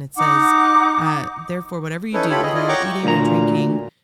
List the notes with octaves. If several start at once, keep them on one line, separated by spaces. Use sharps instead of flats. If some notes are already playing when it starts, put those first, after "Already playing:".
D#4 F#5 D6
C#4 D#4 E4 A4 B4
E4 F4 G4 A4 C#5 B5
G#4 D#5
E4 F4 D5 D#5
C#5 F#5 G5 A#5 C#6 D6
D2 A#2 A#5